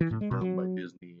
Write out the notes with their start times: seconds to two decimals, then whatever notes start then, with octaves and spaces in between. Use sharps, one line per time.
0.01 E3
0.11 A2
0.21 G#3
0.31 B2
0.41 F#3